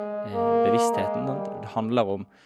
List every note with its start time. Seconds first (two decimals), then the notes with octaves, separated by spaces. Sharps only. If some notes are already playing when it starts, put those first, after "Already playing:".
Already playing: G#3
0.33 A#3
0.93 G#3
1.24 G3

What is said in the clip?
eh, bevisstheten, det handler om,